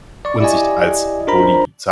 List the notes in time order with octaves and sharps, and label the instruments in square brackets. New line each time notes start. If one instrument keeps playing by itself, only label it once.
[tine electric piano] D5 C#6
E4 G4 D5 D#5 G#5
D4 F4 A#4 C5 A#5 B5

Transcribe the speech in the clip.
und sich als Poly